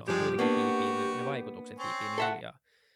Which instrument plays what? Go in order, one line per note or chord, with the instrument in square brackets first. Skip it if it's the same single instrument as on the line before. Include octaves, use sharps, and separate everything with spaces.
[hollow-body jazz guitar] G2 F3 [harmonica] G#3 D4 [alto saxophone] G4
[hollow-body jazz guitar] A#3 B3 D4 [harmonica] F#4
[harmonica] C4 C#4
[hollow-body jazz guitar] A4 E5 F#5